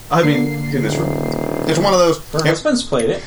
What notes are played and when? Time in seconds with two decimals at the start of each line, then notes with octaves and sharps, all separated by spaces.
0.23 D3 A#3 C7
0.88 D#1